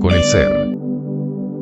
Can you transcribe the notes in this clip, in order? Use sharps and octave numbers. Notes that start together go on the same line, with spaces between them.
D5